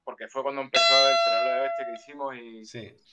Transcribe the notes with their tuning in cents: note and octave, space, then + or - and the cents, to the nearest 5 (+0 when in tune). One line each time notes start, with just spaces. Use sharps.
E5 +45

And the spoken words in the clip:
porque fue cuando empezó el troleo este que hicimos y, Sí.